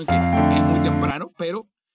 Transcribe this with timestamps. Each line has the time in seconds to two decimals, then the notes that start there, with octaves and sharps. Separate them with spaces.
0.08 F2 F5
0.21 F5
0.33 D3 A3 G5